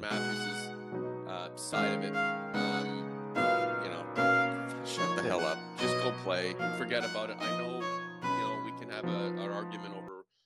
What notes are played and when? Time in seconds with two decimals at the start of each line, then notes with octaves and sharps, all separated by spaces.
0.11 B2 G#3 D#4 F#5
0.92 B2 F#3 B3 D#4
1.72 D#3 G#3 C#4 F5
2.14 F5
2.54 C#3 G#3 B3 D#4 F#5
3.35 A#2 F#3 B3 D#4 F5
4.16 B2 A#3 C#4 F5
4.98 F3 A#3 D#4 C#5
5.38 F#5
5.78 B2 F#3 B3 D#5
6.59 F3 A#3 D#4 F5
7.01 F#5
7.41 F3 B3 D#4 D#5
7.81 C#5
8.23 B2 F#3 C#4 B4
9.03 F3 B3 D#4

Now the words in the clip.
Matthews's uh, side of it. Um, you know, shut the hell up. Just go play. Forget about it. I know. You know, we can have a an argument over